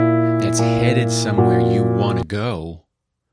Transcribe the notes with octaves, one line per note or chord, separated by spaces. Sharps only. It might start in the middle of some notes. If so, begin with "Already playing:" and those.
Already playing: A#2 E4
A#2
A#2 F#4